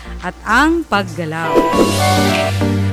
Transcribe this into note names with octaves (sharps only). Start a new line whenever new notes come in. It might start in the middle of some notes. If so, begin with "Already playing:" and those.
E4 G4 B4
C#5
D5 F#5 C7
G4 A#4 E5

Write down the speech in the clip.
at ang paggalaw.